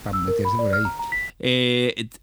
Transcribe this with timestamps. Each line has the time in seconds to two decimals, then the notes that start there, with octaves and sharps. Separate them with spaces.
0.13 E6
0.28 A#4
0.45 B5
0.59 D5
0.73 F6
0.85 A#5
0.99 A#5
1.12 B6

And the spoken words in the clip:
para meterse por ahí? Eh,